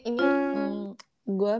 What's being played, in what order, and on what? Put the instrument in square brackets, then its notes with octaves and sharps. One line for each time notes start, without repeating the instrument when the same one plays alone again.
[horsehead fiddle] C#4 [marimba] F4